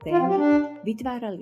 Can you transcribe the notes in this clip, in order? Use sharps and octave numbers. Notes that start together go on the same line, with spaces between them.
F4
C4
G4
D4